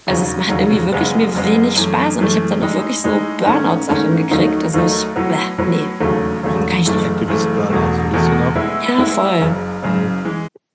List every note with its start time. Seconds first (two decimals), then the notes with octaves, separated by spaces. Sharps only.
0.07 E1 D#2 C#3 F#3
0.49 E1 D#2 C#3 F#3
0.92 F#1 F#2 C#3 G#3 B3
1.34 F#1 F#2 C#3 G#3 B3
1.76 F#2 E3 A3
2.19 F#2 E3 A3
2.62 A2 G#3 D#4
3.04 A2 G#3 D#4
3.46 G#2 D#3 A3 C#4
3.89 G#2 D#3 A3 C#4
4.31 D#2 D#3 F#3 A3 D#4
4.74 D#2 D#3 F#3 A3 D#4
5.16 A2 F#3 B3
5.58 A2 F#3 B3
6.00 E1 D#2 C#3 F#3 A3
6.43 E1 D#2 C#3 F#3 A3
6.86 F#1 F#2 E3 A3
7.28 F#1 F#2 E3 A3
7.70 E1 E2 B2 A3
8.13 E1 E2 B2 A3
8.55 A2 G#3 B3 E4
8.98 A2 G#3 B3 E4
9.40 F#1 F#2 C#3
9.82 F#1 F#2 C#3
10.25 E3 G#3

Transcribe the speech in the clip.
Also es macht irgendwie mhm. wirklich mir wenig Spaß und ich habe dann auch wirklich so Burnout-Sachen gekriegt. Also ich, äh, nee. So ein, so ein Activist-Burnout, so ein bisschen auch? Ja, voll. Mhm.